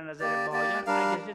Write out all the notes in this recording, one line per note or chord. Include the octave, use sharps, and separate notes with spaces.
A#3 G4 D5
A#3 G4 D5
G3 D4 A#4 F5